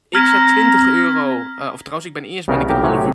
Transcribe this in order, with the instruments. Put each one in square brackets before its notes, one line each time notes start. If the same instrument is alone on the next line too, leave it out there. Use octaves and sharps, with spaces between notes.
[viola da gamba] C4 [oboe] A#5 [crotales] F6 G#6 B6
[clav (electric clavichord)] C2 C#3 B3 A#4 G5 A#5
B1 G4 A#4 G5
A2 C3 F#3 C#5 G#5